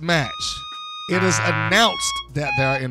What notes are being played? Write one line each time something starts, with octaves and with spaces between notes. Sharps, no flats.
D#6
A2
C#6
G#5